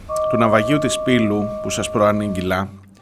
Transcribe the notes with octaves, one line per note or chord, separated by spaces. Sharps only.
D#5 C#6 D6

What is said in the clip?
του ναυαγίου της Πύλου που σας προανήγγυλα